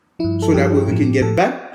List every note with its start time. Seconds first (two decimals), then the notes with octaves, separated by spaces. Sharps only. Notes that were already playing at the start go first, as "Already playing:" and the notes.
0.19 G2 F3 E4
0.42 A4
0.53 G2 F3 G4
0.88 A2 F3
1.21 A2 F3 A4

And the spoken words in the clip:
So that way we can get back,